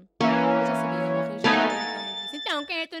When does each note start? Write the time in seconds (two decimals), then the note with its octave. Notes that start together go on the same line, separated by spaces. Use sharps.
0.21 E3 A#3 C#4
1.44 A3 B3 D#4 A#4 F5 G#5
1.70 A6